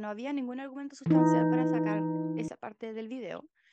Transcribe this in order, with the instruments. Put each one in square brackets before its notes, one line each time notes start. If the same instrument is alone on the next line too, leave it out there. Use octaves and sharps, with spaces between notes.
[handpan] E3 D#4